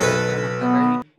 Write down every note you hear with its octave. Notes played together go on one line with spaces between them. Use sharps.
B1 A4 B4
B3